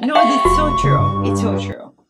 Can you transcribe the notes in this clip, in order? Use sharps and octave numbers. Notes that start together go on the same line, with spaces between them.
E5 F5 G5 C#6
F1 F#4
C#3
G2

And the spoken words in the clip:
No, it's so true. It's so true.